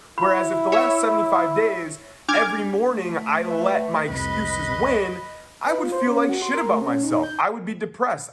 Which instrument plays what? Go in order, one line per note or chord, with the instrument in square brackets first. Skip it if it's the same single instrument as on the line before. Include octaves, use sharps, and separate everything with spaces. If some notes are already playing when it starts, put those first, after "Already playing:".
[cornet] E4 [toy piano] B5
[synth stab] C#5 E5
[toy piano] D4 [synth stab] D6 F6 G#6
[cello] A3
[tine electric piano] B4 E5
[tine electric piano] C2 F2 [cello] B4 D#5
[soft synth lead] B4
F4
C5
C#4
F#4
C6
A#4
A3
C#4
D#4
G6